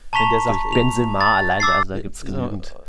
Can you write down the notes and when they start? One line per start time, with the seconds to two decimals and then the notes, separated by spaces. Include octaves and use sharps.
0.13 A5 A#5 C#6 B6 F7
0.73 F7
1.21 A6
1.60 D6 E6 A6 C7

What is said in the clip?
wenn der sagt. Durch Benzema allein, also da gibt es genügend.